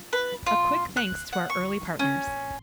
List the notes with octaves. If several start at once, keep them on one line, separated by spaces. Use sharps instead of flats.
B4
F4
F#6
F#5
C#6
C#4